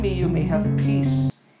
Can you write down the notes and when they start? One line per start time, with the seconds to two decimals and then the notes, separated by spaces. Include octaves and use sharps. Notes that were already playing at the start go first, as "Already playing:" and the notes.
Already playing: C2 C3
0.22 D#3
0.27 F#3
0.33 E3
0.43 F#3
0.54 G#3
0.64 F#1 F#2 C#3 A3
0.85 C#4
1.06 C4